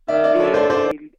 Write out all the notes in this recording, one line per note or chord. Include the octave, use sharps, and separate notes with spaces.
D#3 D5 E5
D5 E5
D3 C#5
C5 D5
C5 D5